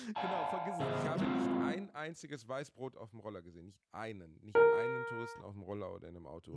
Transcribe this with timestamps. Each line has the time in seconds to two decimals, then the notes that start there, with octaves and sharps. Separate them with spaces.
0.16 D5 F5 F#5 G#5 A5
0.80 E2 C#3 G#4 C5 D#5 E5
1.18 F#3 G#3 A3 C4 F4 F#4
4.55 A#4